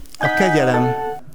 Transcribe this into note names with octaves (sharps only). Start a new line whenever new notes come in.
D#4 F#5 G#5 G6 B6
A4 A5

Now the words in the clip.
a kegyelem,